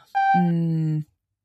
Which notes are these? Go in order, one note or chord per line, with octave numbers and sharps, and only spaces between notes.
G5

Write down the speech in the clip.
mm,